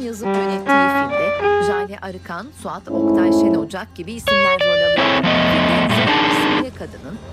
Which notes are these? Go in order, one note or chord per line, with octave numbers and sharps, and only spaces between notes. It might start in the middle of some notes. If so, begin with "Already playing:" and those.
G3
C#4
D5
G#4
G#2 A3 C#4 E4
C#5
D5
C4 E4 G#4 A4 C#5
F3 A3 B3 D#5
G2 A#2 A3
D4 D#4 G#4 A#4 A5